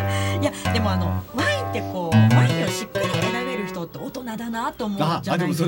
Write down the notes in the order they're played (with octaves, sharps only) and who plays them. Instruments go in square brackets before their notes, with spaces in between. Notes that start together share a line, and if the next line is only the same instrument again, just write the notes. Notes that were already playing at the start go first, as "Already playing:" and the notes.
Already playing: [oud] G2
F#2
G2
A2
B2
E3
F#3
G3
F#3
E3
F#3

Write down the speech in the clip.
やでもあのワインってこうワインをしっかり選べる人って大人だなと思うじゃないですか。